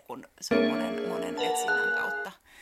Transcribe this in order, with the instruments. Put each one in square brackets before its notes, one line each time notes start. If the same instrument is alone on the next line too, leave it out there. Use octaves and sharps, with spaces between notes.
[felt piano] A#3 [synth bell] D4 G#4 C#5 [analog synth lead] E5
[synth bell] A#4 B4 A5 [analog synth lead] F#5
[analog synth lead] G#4 [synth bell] F5 [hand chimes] F#6